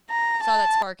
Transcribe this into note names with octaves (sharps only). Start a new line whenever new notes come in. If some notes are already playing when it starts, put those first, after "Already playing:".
A#5
A5